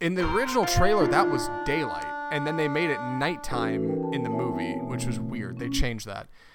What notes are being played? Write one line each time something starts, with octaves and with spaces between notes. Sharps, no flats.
A#4 C5
F4
D4 D#4 F4
E3 C#4 D#4 F#4 A4 B4
A#4 G5
A5
B3 C4 E4 C#5 E5 G#5
B2 A3
C#4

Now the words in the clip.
in the original trailer that was daylight and then they made it nighttime in the movie which was weird they changed that